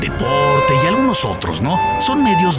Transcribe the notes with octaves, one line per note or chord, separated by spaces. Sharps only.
C5
A5
A5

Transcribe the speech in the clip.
deporte y algunos otros, ¿no? Son medios